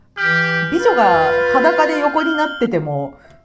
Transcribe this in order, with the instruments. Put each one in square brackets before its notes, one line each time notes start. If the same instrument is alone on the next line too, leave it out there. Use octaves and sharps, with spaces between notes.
[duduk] E3 [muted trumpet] G4 [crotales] F6 G6
[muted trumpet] F4 [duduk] B4
[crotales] F6 G7